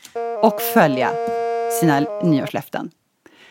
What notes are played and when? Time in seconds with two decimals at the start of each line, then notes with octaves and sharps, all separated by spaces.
0.15 A#3
0.36 G#3
0.58 A#3
0.79 G#3
1.01 A#3
2.08 G#3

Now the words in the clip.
och följa sina nyårslöften.